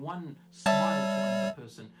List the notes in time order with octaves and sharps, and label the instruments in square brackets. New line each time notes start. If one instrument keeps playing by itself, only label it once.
[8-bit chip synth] G3 C#5 [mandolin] E5 A5